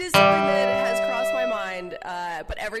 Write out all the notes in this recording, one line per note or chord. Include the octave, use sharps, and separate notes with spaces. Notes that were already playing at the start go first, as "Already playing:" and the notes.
G3 E5